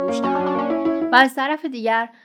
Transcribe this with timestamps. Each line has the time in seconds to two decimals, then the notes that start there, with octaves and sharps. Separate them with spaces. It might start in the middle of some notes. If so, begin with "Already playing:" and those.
Already playing: C#4
0.08 A#3
0.24 F#3 C#4
0.35 D4
0.39 F#3
0.46 D4
0.55 A#3 C#4
0.70 E4
0.85 E4
1.01 E4